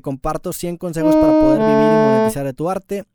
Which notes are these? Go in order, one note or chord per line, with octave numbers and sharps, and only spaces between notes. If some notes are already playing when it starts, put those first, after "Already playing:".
D#4
A3